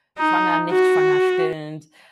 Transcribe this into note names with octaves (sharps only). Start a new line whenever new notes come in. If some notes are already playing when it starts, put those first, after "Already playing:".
D#4
F#4